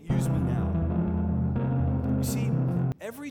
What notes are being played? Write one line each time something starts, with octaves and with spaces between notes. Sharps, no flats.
C3 F3 G#3
E3 G3
E2
F3
E2 E3 G3
E3
E2
F3 G#3
E2
C3
C3 G3 A#3
A#3 C#4
E2
G#3 C4
C3 G#3 C4
C3 G3 A#3
C3 E3
F3
C3